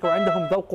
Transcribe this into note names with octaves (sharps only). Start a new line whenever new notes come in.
E5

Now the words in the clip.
وعندهم ذوق